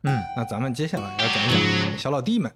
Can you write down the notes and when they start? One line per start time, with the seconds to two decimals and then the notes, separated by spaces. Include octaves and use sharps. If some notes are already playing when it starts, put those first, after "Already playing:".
0.07 F#5 G5
0.97 F#4
1.20 F#3 G4
1.50 G#2 C#3 F3 F#3